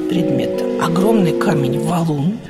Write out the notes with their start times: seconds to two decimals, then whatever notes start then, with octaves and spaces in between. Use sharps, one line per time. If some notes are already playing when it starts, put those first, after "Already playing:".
Already playing: D#4 F#4
0.13 G3 B4 C#5
0.54 B3 A#4 C5
0.95 F4 A#4 C5
1.35 A3
1.75 A3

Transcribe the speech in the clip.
предмета. Огромный камень валун,